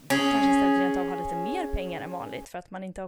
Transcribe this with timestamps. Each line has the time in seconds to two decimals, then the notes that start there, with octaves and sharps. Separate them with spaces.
0.10 C#4 G#4